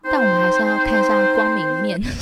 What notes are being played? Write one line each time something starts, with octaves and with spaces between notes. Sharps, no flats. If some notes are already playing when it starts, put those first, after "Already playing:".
C4 D#4 C5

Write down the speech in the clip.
但我们还是要看向光明面，